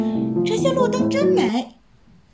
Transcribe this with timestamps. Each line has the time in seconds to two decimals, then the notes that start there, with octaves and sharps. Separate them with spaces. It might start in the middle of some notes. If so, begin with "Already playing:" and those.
Already playing: A#2 A3
0.14 C2
0.36 F3
0.57 E2
0.78 G#3
0.99 A2
1.21 F#3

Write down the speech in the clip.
：“这些路灯真美！”